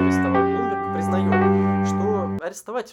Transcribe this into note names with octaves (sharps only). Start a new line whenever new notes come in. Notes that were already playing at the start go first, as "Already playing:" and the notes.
Already playing: F#2 F#4
G4
G2
F#4
G4